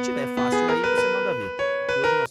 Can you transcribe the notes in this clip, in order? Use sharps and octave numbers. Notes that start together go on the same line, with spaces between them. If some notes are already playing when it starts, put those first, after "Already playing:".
Already playing: B3
B3
G#4
A#4
B4
B4
C#5
B4
A#4